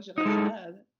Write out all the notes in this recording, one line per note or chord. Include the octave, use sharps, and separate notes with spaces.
G#3 D#4 E4 F#4 A4